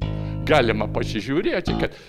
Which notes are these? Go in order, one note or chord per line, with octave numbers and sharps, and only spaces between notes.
G#1
A1